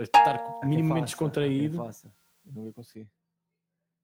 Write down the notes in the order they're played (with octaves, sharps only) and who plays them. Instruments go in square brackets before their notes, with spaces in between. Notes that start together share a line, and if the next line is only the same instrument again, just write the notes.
[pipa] A#3 G#5 A#5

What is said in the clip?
estar Quem minimamente faça, descontraído? quem faça. Eu não ia conseguir.